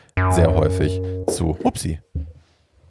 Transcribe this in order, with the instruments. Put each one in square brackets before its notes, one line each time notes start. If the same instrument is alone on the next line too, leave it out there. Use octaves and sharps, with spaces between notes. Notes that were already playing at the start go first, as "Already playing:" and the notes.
[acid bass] F#2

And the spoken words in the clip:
sehr häufig zu, upsie,